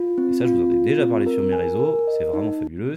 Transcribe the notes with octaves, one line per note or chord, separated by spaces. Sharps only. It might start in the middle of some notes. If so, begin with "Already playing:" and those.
Already playing: F4
C4
F4
F4
C4
A#4
G#5
A#4
D#5
D#4